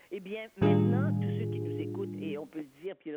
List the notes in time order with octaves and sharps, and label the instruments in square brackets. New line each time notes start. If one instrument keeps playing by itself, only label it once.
[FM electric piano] A2 D#3 G3 D4 F4 G#4